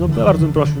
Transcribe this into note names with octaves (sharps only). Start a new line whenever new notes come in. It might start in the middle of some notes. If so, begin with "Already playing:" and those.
Already playing: E2 C#3
D3 E3
D#3 F3
D3
D3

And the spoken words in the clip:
No bardzo bym prosił.